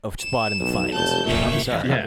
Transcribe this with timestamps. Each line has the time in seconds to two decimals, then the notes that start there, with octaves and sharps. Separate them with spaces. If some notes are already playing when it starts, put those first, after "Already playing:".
0.21 E7
0.60 B1
0.93 F1 A5 G6
1.26 A#2 C#5 E5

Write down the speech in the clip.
a spot in the finals. I'm sorry, Yeah.